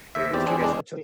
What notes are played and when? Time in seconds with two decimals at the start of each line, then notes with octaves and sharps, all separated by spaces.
0.15 D#2 E5
0.34 E2 C4 G4 D5
0.46 C4 D4 G#4
0.61 E2 G#3 D4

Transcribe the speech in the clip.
eh, escribes ocho Sí.